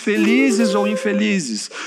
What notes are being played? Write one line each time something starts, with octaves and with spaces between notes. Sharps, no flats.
E4
G4
A4
G4
C5